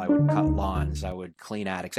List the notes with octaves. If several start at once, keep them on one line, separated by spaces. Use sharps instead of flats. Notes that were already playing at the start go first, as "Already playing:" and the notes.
Already playing: G3
D4
D3
D#4
D2
D2